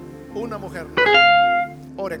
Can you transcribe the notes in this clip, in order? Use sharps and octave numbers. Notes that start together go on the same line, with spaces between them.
B4
G#4
F5